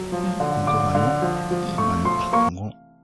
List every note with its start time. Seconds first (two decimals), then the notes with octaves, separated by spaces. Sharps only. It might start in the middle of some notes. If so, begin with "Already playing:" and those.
Already playing: F#3
0.12 F3
0.40 D3
0.67 D3 D6
0.95 D3
1.22 F3
1.51 F3
1.78 A3 C#6
2.05 F3 C6
2.33 A#3 C#6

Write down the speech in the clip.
嗯，想做马云，嗯，马云啪成功了。